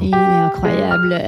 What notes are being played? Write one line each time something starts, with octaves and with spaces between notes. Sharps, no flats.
G4
G#3
F6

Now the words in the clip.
Il est incroyable.